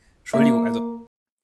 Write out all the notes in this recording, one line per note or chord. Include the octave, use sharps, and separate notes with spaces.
A#3 E5